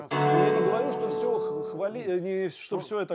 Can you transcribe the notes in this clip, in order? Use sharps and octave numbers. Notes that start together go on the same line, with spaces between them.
G#2 D3 F#3 A3 B3 F#4